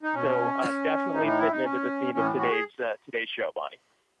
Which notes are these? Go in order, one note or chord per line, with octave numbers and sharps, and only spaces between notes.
D#4
B2 C#4
A2 E3 D#4
D#4
E4
D#4
C#4
A2 E3 C#4
F#4
G#4